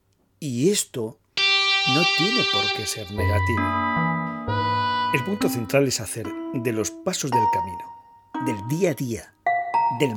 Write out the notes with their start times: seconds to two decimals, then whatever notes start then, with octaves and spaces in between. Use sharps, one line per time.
1.38 G4
3.18 F#2 B5
3.57 A#3 D4 D#6
3.97 E3
4.48 G#2 B4
5.41 C4
6.25 E4
7.32 A#5
8.34 D#4
9.46 F5
9.74 A#5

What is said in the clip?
Y esto no tiene por qué ser negativo. El punto central es hacer de los pasos del camino, del día a día, del